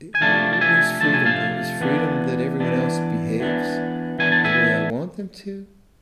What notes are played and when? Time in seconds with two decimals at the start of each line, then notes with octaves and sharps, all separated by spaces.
0.15 G#5
0.21 C3 F3 A3 D4 F5 A5
0.53 A5
0.61 E5 G#5
1.01 C3 F3 A3 D4 A5
1.14 G#5
1.26 F5 A5
1.81 E3 B3 D4
2.60 E3 B3 D4
3.40 E3 B3 D4
4.19 E3 B3 D4 G#5
4.32 A5
4.44 E5 G#5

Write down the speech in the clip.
where's freedom there? Is freedom that everyone else behaves the way I want them to,